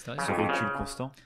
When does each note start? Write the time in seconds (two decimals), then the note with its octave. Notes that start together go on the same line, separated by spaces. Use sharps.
0.18 C#3
0.28 F2
0.39 F2
0.49 C#3